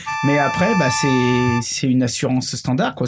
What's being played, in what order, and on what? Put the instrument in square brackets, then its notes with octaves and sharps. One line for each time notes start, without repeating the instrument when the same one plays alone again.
[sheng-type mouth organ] A5 D6